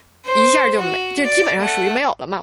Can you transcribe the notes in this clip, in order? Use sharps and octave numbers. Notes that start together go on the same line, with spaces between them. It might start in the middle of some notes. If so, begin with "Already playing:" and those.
C5
F#4
D5
A3 F#5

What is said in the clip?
一下就没，就基本上属于没有了嘛。